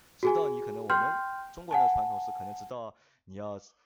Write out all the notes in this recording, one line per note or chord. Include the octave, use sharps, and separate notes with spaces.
F#4 G#4 G#5
G5 C6 F6 G6
F#5 G#5 A5